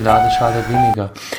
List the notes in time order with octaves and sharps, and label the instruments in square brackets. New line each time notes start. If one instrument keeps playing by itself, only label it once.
[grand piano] F#5
G5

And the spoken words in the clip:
Ladeschale weniger.